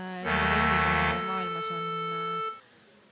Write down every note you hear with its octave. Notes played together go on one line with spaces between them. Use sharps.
D#2 D#3 F#3 A3 A4